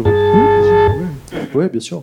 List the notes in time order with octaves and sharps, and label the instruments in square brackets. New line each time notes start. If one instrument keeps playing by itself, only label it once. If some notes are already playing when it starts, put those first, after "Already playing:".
[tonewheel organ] G2 G#4 A5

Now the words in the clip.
Oui, oui, Ouais, bien sûr.